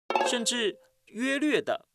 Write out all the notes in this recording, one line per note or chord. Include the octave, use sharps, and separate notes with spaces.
A4
A5
C#5
C5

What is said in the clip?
甚至约略的。